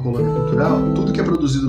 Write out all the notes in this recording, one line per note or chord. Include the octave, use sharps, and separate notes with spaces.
D#3 A4
B4
G3 A4
C4
D#3 E4
G3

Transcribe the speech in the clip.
colônia cultural, tudo que é produzido